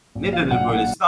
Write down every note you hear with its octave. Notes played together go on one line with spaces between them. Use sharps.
A#1
F#3 F5
A#1 F#5
A#2 F#5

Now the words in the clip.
ne denir böylesine?